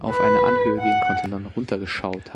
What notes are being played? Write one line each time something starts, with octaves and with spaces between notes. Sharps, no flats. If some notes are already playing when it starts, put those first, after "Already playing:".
B4
F#5